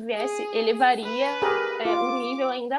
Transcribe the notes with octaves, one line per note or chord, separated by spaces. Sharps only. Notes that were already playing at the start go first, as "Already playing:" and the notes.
G#4
B4
G4 G#4 A#4
F4 D6